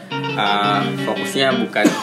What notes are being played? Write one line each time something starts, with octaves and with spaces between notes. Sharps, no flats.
C#3 A#4
A#4
E3 A4
G3 A#4
C#3 A4
C#4
G3 A#3
G3 C#4
G3 C#4
G3
G3 A#3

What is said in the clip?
uh, fokusnya bukan